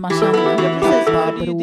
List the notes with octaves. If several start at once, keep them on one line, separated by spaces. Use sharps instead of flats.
E3 G4
A4
B3 E4 A4
G4
E3 F#4
B3 E4 G4
E3 A4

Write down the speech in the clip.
man känner. Ja precis, Pappa, för det är bror.